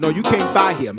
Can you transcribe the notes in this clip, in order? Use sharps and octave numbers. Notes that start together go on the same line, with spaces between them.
D2
A#3 B3 D4 F4 G4 A4
F#2 C4 F#4
D#4 F4 A4 B4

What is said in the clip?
No, you can't buy him.